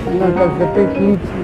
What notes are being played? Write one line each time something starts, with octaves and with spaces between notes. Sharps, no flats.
F#4 A#4
F3 F4 C5
C#2 F#3 F#4 A#5 D#6 C#7
G4 D#5 F5 A#5
C#4 D#4 A#4 B4 D#5
G3 C4 C#4 B4 C#5 D#7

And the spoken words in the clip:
那个是被攻